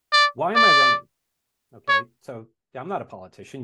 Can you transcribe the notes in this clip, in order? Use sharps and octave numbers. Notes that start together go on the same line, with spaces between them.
D5
D5
C#5